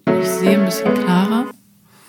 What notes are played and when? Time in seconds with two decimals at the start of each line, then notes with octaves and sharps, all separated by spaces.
0.07 F#3 A3
0.46 A3 C#4
0.85 G#3 B3